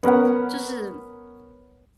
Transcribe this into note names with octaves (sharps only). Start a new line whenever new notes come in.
B3 C#4 A#4 B4 F#5